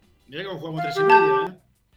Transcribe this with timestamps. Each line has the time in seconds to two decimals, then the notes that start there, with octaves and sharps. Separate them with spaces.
0.77 F5
0.95 G4
1.10 A5 G6